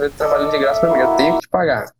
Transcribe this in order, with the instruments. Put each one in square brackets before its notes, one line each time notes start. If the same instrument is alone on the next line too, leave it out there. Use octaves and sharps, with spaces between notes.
[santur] A4 D#5 A5 D6
E5
A#3 E4 F#4